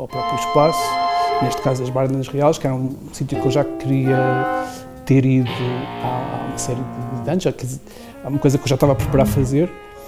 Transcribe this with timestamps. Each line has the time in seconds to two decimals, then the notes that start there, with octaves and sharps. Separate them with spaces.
0.13 A4 F5 C6
0.78 G#4 A4
3.34 E4 G4
4.07 C4 D#4 F#5
5.47 A#2 F3
8.85 A#1
8.99 A#1 D#3
9.14 G#3
9.27 G#2
9.40 E3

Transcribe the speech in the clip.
ao próprio espaço, neste caso as Bardas Reais, que era um sítio que eu já queria ter ido há uma série de anos, há uma coisa que eu já estava a preparar a fazer.